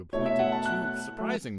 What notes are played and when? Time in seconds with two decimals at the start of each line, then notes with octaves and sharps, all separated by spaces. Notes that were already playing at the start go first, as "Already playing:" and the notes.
0.13 B2 A3 E4 C#5
0.26 E5
0.39 F#5
0.52 A5
0.66 F#6
1.18 F#3 A3